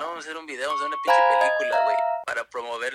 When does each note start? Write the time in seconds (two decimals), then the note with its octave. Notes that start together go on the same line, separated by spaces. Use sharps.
0.70 C#6
1.08 C5 F5 G#5 A#5 B5 G#6
1.41 D#5 G#6
1.73 E5 F5 A#5